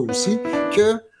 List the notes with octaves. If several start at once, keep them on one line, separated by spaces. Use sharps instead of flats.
B3
E4
D4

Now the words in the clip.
aussi, que